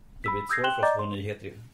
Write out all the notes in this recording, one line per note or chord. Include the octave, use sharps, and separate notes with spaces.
B5 E6 B6
D#6 E6 G6 G#6 A#6 C7
G5 C6 F#6 E7 F#7 G7
D5 D#5 A#5 D6 G6 A6
C6